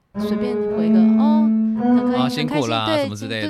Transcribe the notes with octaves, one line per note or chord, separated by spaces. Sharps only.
G#3
A3
B3